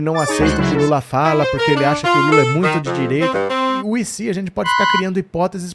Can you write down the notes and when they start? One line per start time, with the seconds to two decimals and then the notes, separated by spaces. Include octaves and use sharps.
0.14 D6 A6
0.26 D#4 G#4 C#5
0.39 D2 G#3 F#4 C5 F#6
0.58 C#3 F#3 E4
0.75 A4
1.25 E4
1.43 C5
1.58 A#4
1.75 D4
2.04 F4
2.31 A4
2.63 D#3
2.85 F2
3.21 C4
3.33 G2
3.50 C4
4.64 B5 C6 F#6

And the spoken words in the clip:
não aceita o que o Lula fala porque ele acha que o Lula é muito de direita. O e se a gente pode ficar criando hipóteses